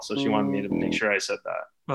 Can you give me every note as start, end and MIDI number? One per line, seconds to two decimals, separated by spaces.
0.16 0.60 49
0.69 0.95 28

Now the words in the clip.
So she wanted me to make sure I said that.